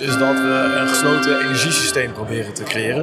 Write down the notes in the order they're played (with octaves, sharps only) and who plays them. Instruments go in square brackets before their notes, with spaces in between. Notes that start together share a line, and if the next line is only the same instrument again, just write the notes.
[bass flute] C4 [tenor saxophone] G4 [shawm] F5